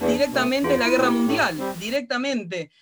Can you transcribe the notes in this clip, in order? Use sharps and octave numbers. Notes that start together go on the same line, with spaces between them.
E2 D4
B2 A3 C4
E2 F4
E4
B2 A3 C4
G4
A2
G3 C4